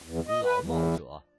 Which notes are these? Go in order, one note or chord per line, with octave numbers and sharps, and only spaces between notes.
E2
D#5
B4
E2